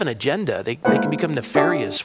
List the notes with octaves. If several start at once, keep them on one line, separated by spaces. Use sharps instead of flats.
G#3 A#3 E4 B4 C5 F#5
D4 F#4 G4 E5